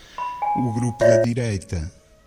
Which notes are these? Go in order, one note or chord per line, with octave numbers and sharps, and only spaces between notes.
B5
G#5
F4 C#5 D5 E5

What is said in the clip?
O grupo da direita,